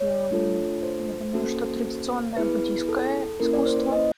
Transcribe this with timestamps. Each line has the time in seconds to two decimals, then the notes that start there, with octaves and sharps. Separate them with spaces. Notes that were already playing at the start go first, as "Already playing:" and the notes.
Already playing: C#5
0.31 A3 D4 F4 A4
0.83 C5
1.34 A#3 C#4 F#4 A4
2.37 B3 E4 G#4 B4
2.89 A4
3.40 A#3 C#4 E4 A#4
3.53 D5
3.66 C5
3.79 B4
3.92 D#5